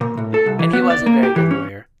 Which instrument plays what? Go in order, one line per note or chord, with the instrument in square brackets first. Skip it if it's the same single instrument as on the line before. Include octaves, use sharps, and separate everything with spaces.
[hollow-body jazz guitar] A#2
A2
A4
C2
E3
B3
D5
A#3
G4
E3
C#4